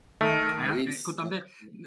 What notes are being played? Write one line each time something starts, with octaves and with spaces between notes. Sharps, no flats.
D#3 A3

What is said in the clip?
A já, navíc, jako tam jde,